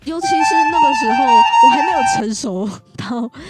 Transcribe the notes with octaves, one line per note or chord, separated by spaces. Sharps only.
G5
A5
A5
A#5
A5
G5
A#5
A5
A#5
G5
A5
G5